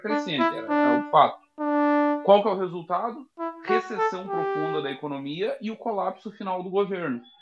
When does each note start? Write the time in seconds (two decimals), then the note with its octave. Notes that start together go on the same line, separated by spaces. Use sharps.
0.09 D4
0.39 E4
0.69 D4
1.60 D4
3.39 E4
3.69 F#4
3.98 A4
4.28 G4